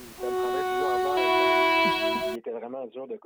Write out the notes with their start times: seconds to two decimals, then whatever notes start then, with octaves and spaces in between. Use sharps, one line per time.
0.22 F#4
1.17 E4